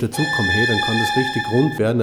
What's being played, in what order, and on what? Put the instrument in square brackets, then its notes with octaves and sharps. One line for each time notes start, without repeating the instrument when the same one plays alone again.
[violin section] G#5 A6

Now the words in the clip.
dazukomme, hey, dann kann das richtig rund werden.